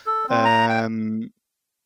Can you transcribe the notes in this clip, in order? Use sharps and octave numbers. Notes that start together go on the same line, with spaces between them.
A4
C4
A#5
G5